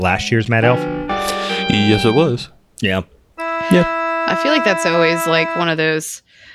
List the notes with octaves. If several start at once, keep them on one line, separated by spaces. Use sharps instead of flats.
G#2 F#5
D3 F3 D4 F#4 B4 G5 G#5
G3 F4 G#4 A4 D5 D#5 F#5 G5
F#2 A#4 G5
E4 E6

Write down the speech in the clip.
last year's Mad Elf? yes, it was. Yeah. Yeah. I feel like that's always like one of those